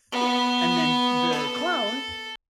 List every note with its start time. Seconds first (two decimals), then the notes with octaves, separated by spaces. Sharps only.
0.12 B3
1.32 A4